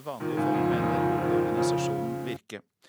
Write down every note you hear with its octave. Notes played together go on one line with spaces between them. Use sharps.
A#2 D#3
A#2
G#2 C#3
F2 A#2
A#2 D#3
C#3
A#2 D#3
F3
A#2 D#3
C#3 F3